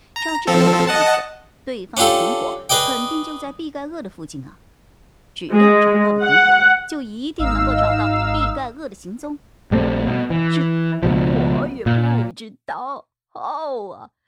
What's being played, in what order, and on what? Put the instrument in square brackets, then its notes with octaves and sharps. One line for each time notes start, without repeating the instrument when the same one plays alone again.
[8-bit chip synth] A#5
F3 C4 A4
D#5 F#5 A5
[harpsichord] C#4 D4 F4 G4 A4
G#4 B4 D5 D#5 G5
[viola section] G#3
F#5
[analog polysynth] G#1 D#4 F5 E6
[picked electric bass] A#1 G3 A3 C4
B2
E3
C#2 B2 F3
A#2